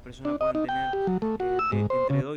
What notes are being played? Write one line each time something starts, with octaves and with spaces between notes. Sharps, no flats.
D4
D#5
D#4
G5
G4
F#3
A3
F#4
E6
G#2
C5
C#3